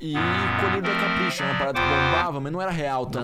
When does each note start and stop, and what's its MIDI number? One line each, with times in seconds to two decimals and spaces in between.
0.14 0.74 42
0.14 0.74 46
0.14 0.74 59
0.83 1.29 53
0.83 1.29 57
0.83 1.29 60
0.83 1.29 70
1.37 1.63 53
1.37 1.63 54
1.37 1.63 74
1.75 2.21 40
1.75 2.21 65
1.75 2.21 72
1.75 2.21 78
1.75 2.21 79
1.75 2.21 86